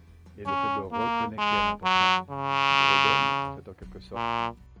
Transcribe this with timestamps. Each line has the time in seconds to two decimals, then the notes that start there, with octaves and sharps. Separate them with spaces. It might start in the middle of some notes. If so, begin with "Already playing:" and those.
0.46 C#4
0.92 A#3
1.38 G#3
1.84 F#3
2.30 C#3
4.14 A#2